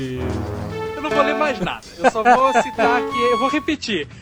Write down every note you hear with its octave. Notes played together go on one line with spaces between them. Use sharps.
E2 G#2
A4
A3 F#4
A5
C#4 A4
C#6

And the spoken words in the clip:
Deus. Eu não vou ler mais nada. Eu só vou citar aqui. Eu vou repetir.